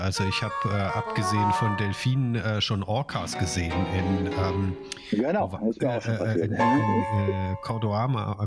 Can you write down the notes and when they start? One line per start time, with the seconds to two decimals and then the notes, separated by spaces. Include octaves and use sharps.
0.16 A#4
0.31 D6
0.49 C#5
0.73 F5
0.89 A#4
1.06 A3
1.22 F#4
1.35 F#3
1.55 D5
3.10 F2 A#2
3.33 B2 F#3 F#5
3.70 E3 C4 D#4 A#4
4.00 G3 D4 G#4 G5
4.31 D2 C#4 F4 G4 B5
6.59 C#5 A5 C6